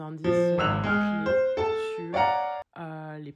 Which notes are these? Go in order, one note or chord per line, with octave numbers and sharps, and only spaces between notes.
F3
G#1 G#2 E6 F#6 F7
G#3 G#4 F6
C5
A4 A5
C#5 D5 F5 F#5 A#5